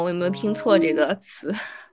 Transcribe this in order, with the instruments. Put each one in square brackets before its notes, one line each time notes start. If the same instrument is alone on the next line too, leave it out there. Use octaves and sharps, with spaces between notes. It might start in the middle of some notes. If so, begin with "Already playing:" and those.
[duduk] C#3
D#4
[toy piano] E4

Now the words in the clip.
我有没有听错这个词？